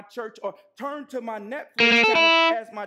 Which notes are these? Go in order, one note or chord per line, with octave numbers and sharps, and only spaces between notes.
A#3
A#3
A4
E4